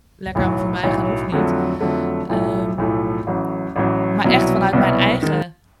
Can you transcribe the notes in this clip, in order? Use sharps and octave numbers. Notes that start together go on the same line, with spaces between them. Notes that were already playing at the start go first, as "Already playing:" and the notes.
B1 A2 F#3
B1 A2 F#3
F2 D3 F#3 A3
F2 D3 F#3 A3
B1 A2 F3 A3
B1 A2 F3 A3
A1 A2 F#3
A1 A2 F#3
C2 B2 F#3 B3 E4
C2 B2 F#3 B3 E4
D#3 G#3